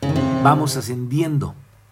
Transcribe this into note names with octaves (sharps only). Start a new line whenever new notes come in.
C#3
D#3
C3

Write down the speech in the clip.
vamos ascendiendo